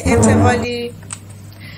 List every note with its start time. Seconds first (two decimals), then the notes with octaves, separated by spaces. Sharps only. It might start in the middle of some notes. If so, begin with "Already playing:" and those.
0.05 F2
0.11 A#3
0.17 G#2
0.23 A3
0.29 G2